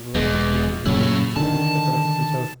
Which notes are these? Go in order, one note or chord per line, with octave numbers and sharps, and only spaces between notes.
E1 E2 G#3
F#2 A#2 C#3 E4 C#5
D3 D#3 A5